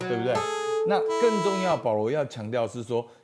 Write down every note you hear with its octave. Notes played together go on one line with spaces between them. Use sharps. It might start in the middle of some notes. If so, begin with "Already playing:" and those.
F#3
G#4 A4
E4